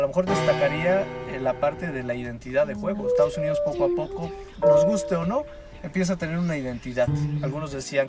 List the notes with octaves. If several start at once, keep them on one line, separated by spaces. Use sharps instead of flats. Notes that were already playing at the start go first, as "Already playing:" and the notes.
B2 D#3 G4
G#3
B4
D5
F4
G4
E4 A#4 D5 A#5
D3 D#3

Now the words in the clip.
lo mejor destacaría eh, la parte de la identidad de juego. Estados Unidos poco a poco, nos guste o no, empieza a tener una identidad. Algunos decían